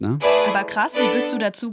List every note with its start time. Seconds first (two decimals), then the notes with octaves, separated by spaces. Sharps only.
0.21 A3 E4 G#4 B4 D5
0.94 B3 D4 A4 B4 D5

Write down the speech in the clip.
ne? Aber krass, wie bist du dazu